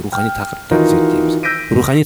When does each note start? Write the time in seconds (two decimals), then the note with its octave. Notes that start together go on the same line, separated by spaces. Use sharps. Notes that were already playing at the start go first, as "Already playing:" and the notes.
0.12 G5 F6
0.71 D#3 E3 D#4 F4 F#4 A#4
1.43 E6 G6 A#6 B6 D7 D#7